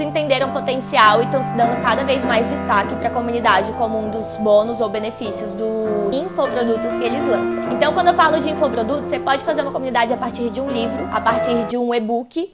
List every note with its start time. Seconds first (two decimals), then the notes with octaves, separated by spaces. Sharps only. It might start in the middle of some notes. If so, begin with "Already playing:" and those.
Already playing: G2 D3 A3 G5
0.41 G2 D3 G3
1.02 G2 D3 G3 G5
1.32 G5
1.62 F2 E3 G3 F5
2.23 F2 E3 G3
2.83 F2 E3 A3
3.43 F2 E3 A3 A5
3.73 G5
4.04 A2 E3 A3 G5
4.34 G5
4.64 A2 E3 A3 G5
4.94 A4
5.24 G2 F3 A3 C#5
5.85 G2 F3 A3
6.45 A#2 A3 D5
6.75 E4
6.90 F4
7.06 A#2 A3 G4
7.20 F4
7.36 F4
7.51 E4
7.65 F2 E3 G3 F4
7.96 F4
8.26 F2 E3 G3 F4
8.52 G4
8.56 F4
8.87 A2 F3 A3 E4
9.02 F4
9.17 G4
9.32 A4
9.47 A2 F3 A3 A#4
10.07 F2 C#3 G3
10.67 F2 C#3 G3 C#5
10.83 E5
10.98 F5
11.13 F5
11.28 E2 E3 A3 E5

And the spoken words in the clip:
entenderam o potencial e estão dando cada vez mais destaque para a comunidade como um dos bônus ou benefícios dos infoprodutos que eles lançam. Então, quando eu falo de infoprodutos, você pode fazer uma comunidade a partir de um livro, a partir de um e-book.